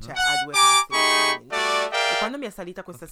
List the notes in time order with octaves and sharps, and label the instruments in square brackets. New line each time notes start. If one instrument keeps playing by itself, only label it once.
[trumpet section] F#5
G4 G#5 A#5 D6
A3 D#4 G4 G#4 B5 C#6
G3 A3 F#4 D5
G#4 A#4 D5 E5 F5 G5